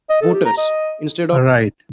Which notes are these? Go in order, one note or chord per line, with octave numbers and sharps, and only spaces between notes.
D#5
A4
G4
A#5
D#5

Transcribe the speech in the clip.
voters instead of Right.